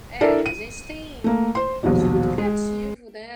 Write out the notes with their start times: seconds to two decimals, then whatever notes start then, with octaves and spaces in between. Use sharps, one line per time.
0.21 D4 E4 A4 A#4 D5 E5
0.46 D#7
1.24 A3 A#3
1.55 C5 C6
1.83 A#1 D#2 B2 F#3 G3
2.38 G#3